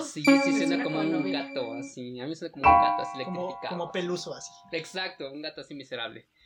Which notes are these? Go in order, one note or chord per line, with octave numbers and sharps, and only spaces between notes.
C#4 D7
F5 G5 B5 C#6 D7 E7